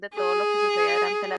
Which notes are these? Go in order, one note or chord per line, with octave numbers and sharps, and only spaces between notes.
G#4